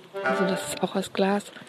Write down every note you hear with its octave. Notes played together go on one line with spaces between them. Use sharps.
G3
C3
D4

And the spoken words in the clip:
Also das ist auch aus Glas